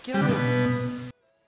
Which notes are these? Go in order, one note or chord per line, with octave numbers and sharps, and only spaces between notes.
G3
D3
B2